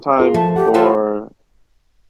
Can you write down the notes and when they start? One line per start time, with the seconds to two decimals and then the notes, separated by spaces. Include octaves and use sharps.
0.19 F4 G#4 A#4
0.34 F3 A3 A5
0.56 G4 F#5
0.74 E3 F3 F4 A4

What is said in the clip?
time for.